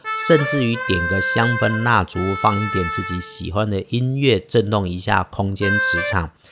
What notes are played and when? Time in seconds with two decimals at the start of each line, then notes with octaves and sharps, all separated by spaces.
0.05 A4
0.23 A4
0.40 D5
0.75 C5
2.14 A4
5.63 C5
5.97 D5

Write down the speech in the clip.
甚至于点个香氛蜡烛，放一点自己喜欢的音乐，震动一下空间磁场。